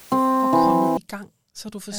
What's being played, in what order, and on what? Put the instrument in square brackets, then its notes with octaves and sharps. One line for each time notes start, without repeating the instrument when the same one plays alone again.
[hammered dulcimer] C4
E3